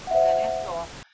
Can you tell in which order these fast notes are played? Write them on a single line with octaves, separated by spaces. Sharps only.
F#5 E5 C5